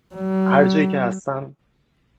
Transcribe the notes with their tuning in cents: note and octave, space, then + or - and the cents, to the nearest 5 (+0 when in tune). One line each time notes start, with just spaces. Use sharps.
F#3 +45